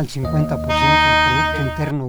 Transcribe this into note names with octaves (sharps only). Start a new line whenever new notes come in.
D#2 D#5
D#4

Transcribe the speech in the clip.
al 50% del Producto Interno